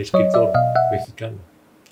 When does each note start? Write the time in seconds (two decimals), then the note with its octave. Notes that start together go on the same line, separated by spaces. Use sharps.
0.14 F#3 C#5 D#5
0.34 D5 E5
0.54 B2 D#5 F5
0.75 E5 F#5